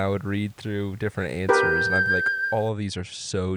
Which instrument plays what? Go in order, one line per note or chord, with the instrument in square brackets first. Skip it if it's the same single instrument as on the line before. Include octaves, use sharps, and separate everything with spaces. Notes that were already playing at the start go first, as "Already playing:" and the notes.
[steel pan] G4 A#4 B4 [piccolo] G6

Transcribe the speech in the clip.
I would read through different answers, and I'd be like, all of these are so